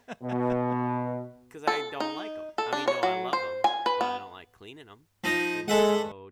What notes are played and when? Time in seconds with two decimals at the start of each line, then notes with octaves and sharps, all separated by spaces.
0.23 B2
1.67 A4
2.00 D#4
2.58 A4
2.73 D4
2.88 C#5
3.03 F#3
3.33 C5
3.64 G#5
3.86 B4
4.01 B3
5.24 F3 D#4 D#5
5.68 G#3 A4 E5 F#5